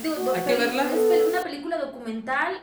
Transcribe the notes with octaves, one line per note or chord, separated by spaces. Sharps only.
F#4
B3
A4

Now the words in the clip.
do- do- Hay que verla. Es una película documental.